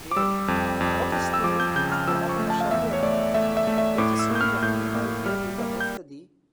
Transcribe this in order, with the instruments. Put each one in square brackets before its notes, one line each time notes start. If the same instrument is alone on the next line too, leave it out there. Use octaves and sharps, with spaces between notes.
[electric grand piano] D6
G3 E6
F2
F2
F2
E6
F3 D6
G6
C#3 G6
F6
F3 E6
C#6
A3
A5
F5
E2 E5
C#5
A3 D5
A3 E5
E5
A3
E5
A2 D6
E6
A#3 G6
F6
A2 G6
A#3
G3 F6
A#3
G6